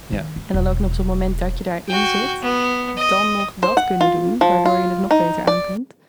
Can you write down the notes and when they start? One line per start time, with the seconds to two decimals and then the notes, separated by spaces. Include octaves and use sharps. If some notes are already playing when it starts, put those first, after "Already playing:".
0.12 D#3
0.36 A3
0.54 E1
1.88 F#4 G5
2.42 B3
2.97 D#5
3.63 C5
3.77 F#5
4.01 F4
4.41 F3
4.66 F4
5.11 D#4
5.47 D5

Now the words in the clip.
Ja. En dan ook nog eens op het moment dat je daarin zit, dan nog dat kunnen doen, waardoor je het nog beter aan kunt.